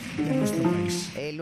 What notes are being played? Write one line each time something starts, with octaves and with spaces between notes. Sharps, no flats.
D3
C4
G#3
E3
F3